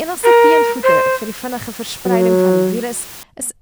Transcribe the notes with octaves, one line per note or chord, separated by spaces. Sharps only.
A#4
C5
F#3